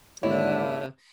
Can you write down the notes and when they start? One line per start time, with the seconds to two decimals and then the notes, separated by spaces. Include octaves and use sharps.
0.23 D#2 G#2 A#3 D4 E4 C#5 D#5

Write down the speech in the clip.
Uh,